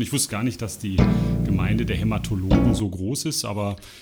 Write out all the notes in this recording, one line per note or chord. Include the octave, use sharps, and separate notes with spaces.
A#1 D3 E3 G3
F1 B1 C#4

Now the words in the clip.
Ich wusste gar nicht, dass die Gemeinde der Hämatologen so groß ist, aber